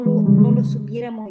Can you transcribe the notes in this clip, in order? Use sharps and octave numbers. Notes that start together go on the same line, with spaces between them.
E3 G#3
C#3 G3
G#3